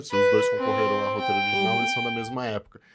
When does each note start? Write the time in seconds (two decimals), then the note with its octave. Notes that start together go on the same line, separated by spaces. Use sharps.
0.11 B4
0.58 C4
1.20 G5